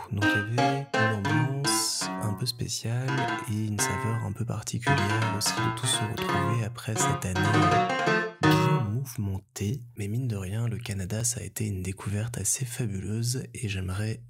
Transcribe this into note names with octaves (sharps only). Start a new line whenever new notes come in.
C4 D#4
A#3 C#4
A3 C4
C#3
D#3
A2
F#2
A2
A#2
A2
C3
C#3
A#2
A2
F#2
F#2
A2
C3
A#2
F#3
C#3 F3
F#3
C#3 F3
D#3 F#3
C#3 F3
D#3 F#3
F3 A3
F#3 A#3
C4
A#3
F3 A3
D#3 F#3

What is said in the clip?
Donc il y avait une ambiance un peu spéciale et une saveur un peu particulière aussi de tous se retrouver après cette année euh, bien mouvementée. Mais mine de rien, le Canada, ça a été une découverte assez fabuleuse et j'aimerais